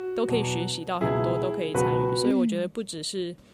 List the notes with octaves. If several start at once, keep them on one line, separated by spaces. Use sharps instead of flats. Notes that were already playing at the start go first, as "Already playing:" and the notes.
Already playing: F#4
E2 B2 F#3
C#2 B2 F#3 E4 G#4
C#2 B2 F#3 F#4 B4